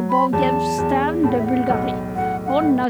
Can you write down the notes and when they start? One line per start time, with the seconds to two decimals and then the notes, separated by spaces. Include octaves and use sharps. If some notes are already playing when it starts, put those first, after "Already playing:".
Already playing: F#3
0.10 B5
0.33 E2 A5
0.78 E2
1.23 A2 A5
1.31 F#5
1.38 E5
1.46 F#5
1.70 B1
2.15 A2 F#5
2.46 F#5
2.61 A2